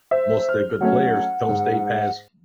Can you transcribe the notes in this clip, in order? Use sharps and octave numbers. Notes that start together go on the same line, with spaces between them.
C5 E5
F6
F#3 A3 C#4 F#5
G#2